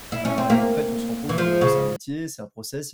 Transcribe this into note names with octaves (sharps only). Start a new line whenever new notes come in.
E4
C#4
C4
A#3
E3
F3
C#3